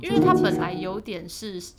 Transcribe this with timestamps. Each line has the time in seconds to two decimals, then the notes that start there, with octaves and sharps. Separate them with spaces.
0.09 A#3
0.16 D#3
0.22 F#4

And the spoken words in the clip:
因为它本来有点是